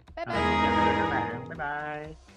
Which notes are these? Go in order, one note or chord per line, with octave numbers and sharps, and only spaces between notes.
E2 G#2 D#4 G#4 A#4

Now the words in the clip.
Bye bye à, xin chào tất cả các bạn. Bye bye